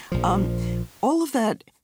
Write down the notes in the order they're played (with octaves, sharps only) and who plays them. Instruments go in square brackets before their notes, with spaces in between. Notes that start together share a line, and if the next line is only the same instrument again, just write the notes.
[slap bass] A#1 F3